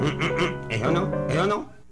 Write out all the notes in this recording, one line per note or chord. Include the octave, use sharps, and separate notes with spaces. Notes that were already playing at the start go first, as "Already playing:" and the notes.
Already playing: C#2 C#3 F#3 B4
B4
D#2 D3 G3 B4 C#5
C5 D5